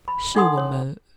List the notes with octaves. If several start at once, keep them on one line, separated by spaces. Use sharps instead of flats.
B5
D4 D#4 A4 F#5 C6 D#6
C#5